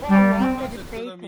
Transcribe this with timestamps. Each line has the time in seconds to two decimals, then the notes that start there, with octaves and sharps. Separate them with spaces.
0.08 G3
0.39 C4